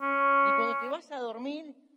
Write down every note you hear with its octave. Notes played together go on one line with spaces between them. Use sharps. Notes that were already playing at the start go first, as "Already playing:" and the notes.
C#4